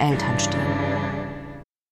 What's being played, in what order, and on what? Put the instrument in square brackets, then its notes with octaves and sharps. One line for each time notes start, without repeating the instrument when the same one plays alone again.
[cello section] G2 C#3 E3 D4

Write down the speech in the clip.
Eltern stehen.